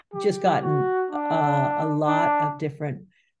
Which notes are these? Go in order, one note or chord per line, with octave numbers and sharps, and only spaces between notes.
G4
F#4
D4
D4